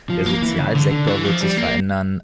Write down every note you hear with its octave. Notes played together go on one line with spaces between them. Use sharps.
F3
A#3
E3
C#3
D3
D3
E3
F3
G3
A#3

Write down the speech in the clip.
der Sozialsektor wird sich verändern.